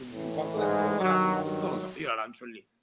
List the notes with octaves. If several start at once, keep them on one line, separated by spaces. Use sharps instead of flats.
A2 E3
G#2 G#3
G2 D#3 F#3
F#3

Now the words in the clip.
in quanto tempo lo faranno? Non lo so, io la lancio lì.